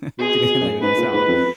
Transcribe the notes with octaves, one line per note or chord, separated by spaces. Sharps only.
B2 G#4
B2
F#2
G#2 B4
A#2
G#2 B4
F2